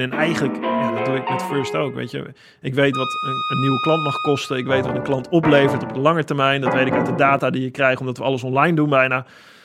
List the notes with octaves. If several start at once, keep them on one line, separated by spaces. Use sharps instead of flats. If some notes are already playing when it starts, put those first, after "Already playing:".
G3 A3 B3 D#4 A4
A#2 A#3 F4 C5 E5 B5
G#4 A4 C5 F#5
F#3 C4 F4 F#5 A5 A#5
G#4
D#6
G#2 G3
D2 D4
A#3 D#4 E4 F#4 A#4 B4
A2 D4
F3 G3 C4 C#4 G#4 B4
A#1 B2 F3 C#4 B4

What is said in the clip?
En eigenlijk, ja, dat doe ik met First ook, weet je. Ik weet wat een, een nieuwe klant mag kosten. Ik weet wat een klant oplevert op de lange termijn. Dat weet ik uit de data die je krijgt, omdat we alles online doen bijna.